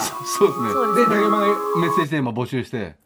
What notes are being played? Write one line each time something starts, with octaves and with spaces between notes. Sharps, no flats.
F4 B5 C#6
C#4 C#6 D#6
G#4
D6 E6
C#4
D6 E6
E4
C#4 C#6 D#6
G#4
C6 D6
C#4 C6
B5 C#6
E4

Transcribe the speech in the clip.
そうですね。そうですね。で竹山がメッセージテーマ募集して。